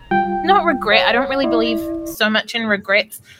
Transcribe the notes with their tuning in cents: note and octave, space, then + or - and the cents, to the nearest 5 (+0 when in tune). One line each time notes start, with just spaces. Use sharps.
G3 +0 F4 +0 G5 +0
C#5 -20 F#5 +0
E4 +0 D5 +45 C6 +40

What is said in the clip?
not regret i don't really believe so much in regrets